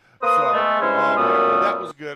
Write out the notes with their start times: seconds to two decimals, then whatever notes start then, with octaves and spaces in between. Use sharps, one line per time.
0.22 A#3 B4 C5 D#6
0.53 G#3 A3 B3
0.81 G2 G#3 C#4 E4 C5
1.17 F#2 A#2 G3 A3 B3 D#6